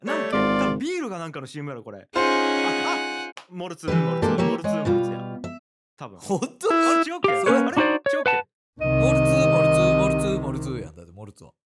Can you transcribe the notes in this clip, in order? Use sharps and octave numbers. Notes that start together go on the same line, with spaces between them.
G3 A3 C#5
G#1 E2 F4 D5
C#4 D#4 F4 G#4 C5 F#5 G#5
E3 G3 G4 B4
G#3 A#3 D4 G4 A4
A3 A#3 E4 G4 C#5
G#3 C#5 D#5
B2 G3 F4
E5
E4
G4 F5
A#3 C#4 F4 A#4 B4 C#5
D4 D#4 F#4 G4 C5 D5
C#5
B4 F#5 A5
C2 C3 D#3 D#5